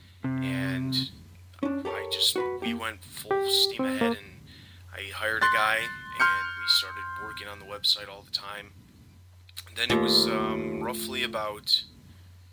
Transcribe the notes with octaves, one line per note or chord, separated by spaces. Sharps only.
C3
C#4 D4
G4 A4 A#4 C#5
F#4 B4 B5
A#3 G4
G4
C4
A#3
C6 F#6 A6
C6 F6 G6 C#7
D#2 A3 F4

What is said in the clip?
And I just, we went full steam ahead, and I hired a guy, and we started working on the website all the time. Then it was um, roughly about,